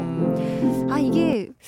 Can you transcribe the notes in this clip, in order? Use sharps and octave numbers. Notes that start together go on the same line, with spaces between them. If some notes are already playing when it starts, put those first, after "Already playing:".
Already playing: C3
F3 A3 C4
C3
F3 A3 C4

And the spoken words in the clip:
음, 아, 이게